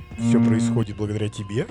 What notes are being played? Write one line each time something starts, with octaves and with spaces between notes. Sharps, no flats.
A#2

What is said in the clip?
все происходит благодаря тебе.